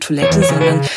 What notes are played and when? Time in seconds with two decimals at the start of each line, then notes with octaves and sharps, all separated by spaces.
0.22 E2 C#5
0.42 C#5
0.49 C#3
0.61 B4